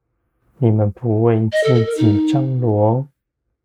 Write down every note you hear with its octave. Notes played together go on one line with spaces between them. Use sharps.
D#5
A4
A4
A#4
D#4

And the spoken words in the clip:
你们不为自己张罗，